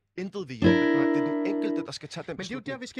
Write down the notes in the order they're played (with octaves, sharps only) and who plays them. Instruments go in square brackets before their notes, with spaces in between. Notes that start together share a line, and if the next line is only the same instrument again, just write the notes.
[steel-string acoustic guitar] D4 E4 A#4